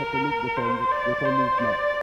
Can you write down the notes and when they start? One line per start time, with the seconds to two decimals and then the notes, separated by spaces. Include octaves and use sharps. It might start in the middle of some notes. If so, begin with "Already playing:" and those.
Already playing: A#4
0.57 C5
0.91 D5
1.25 C5
1.58 D5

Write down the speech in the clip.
atomique de son, de son mouvement.